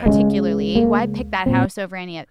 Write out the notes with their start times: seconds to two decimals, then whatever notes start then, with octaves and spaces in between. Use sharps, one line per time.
0.06 C#2 C#3 G#3
0.75 A#3
1.46 A#2 C4